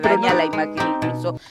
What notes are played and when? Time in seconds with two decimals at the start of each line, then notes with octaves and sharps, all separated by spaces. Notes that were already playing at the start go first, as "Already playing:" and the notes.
0.04 A#3
0.28 D#4 G4 B4
0.53 G#3
0.77 C4 D#4 G4
1.02 B2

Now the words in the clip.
daña la imagen incluso